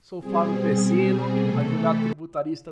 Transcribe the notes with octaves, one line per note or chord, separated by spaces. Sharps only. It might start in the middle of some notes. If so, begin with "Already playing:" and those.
B2 G3 C4 G#4
C3 E3 A3 A4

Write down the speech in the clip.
Sou Flávio Pessino, advogado tributarista